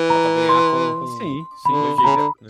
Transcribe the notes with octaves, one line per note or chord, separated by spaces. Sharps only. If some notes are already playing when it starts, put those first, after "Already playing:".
Already playing: E3
A#5
C6
D3 B5
B5
C#3 A#5
D3